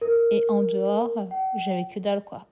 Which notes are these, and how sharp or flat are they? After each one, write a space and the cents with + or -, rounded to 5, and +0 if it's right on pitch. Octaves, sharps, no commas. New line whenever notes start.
A#4 -5
F#5 +45